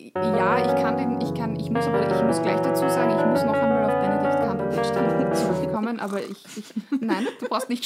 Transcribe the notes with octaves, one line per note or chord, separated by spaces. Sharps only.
G2 E3 F#3
A#3
B3
C#4
F#2 C#3 E3
A#3
G3
F#3
A#2 E3
F#3
E3
F#3
E4
D4
F#2 C#4
D3
C#4
B3
B3
D4
C#4
E2 D3 A#3
G3
A#3
G3
E3
F#3
E3
E2 D3 F#3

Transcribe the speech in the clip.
ja, ich kann den, ich kann, ich muss aber, ich muss gleich dazu sagen, ich muss noch einmal auf Benedict Cumberbatch dann zurückkommen, aber ich, ich nein, du brauchst nicht